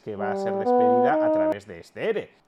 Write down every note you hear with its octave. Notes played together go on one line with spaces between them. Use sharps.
G3
B3
D#4